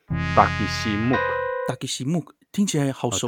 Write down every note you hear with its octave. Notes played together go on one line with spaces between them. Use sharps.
F1 C3 E3 G#3
B4 C5 A#6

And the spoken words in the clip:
达吉西木克。达吉西木听起来好熟悉哦。